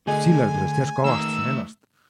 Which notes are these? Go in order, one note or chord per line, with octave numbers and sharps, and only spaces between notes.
D3 A3 G#4 D#5 G#5
D#2 D#3 A3 A#5 E6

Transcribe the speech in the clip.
sillerdusest järsku avastasin ennast.